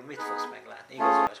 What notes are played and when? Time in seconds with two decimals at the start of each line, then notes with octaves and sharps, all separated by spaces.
0.17 B3 D#4 G#4 B4
0.98 A3 C#4 F4 G#4